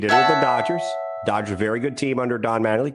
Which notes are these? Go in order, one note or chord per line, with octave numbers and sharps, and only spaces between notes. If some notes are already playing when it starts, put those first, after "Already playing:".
C#5 E5 F#5 A5